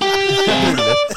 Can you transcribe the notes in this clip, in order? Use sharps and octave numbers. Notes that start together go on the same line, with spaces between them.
G4
C4 G#4
D5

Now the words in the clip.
Ruller.